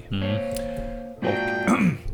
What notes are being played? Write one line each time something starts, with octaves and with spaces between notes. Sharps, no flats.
A#3 C5 C#5
G#2 A#3 D4 F4 F#4 A#4 G5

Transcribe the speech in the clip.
Mm. Och